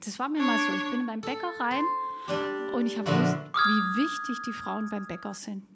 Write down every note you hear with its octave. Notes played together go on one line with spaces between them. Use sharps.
D4 C#5
A4
C5
G3 D4 G4
A#2 D3 F3 E4 F#4
D6 D#6 F6 G#6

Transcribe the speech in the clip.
Das war mir mal so. Ich bin beim Bäcker rein und ich habe gewusst, wie wichtig die Frauen beim Bäcker sind.